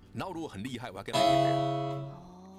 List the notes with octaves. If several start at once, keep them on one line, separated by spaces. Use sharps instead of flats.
C#3 E4